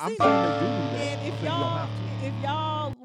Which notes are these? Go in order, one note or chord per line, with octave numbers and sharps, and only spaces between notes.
A2 C#4 D4 A4 D5 F5 D6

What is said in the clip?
I'm seen saying that. they do do that. And if I'm y'all, don't have to. if y'all